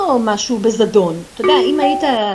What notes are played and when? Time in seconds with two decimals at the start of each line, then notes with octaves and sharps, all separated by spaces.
1.44 F#4
1.82 G5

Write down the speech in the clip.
משהו בזדון. אתה יודע, אם היית,